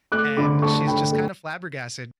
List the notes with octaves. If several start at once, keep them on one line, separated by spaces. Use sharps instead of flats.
A3 D6 F#6
D3 B5 D6
A3 A5 C#6
D3 G5 B5
A3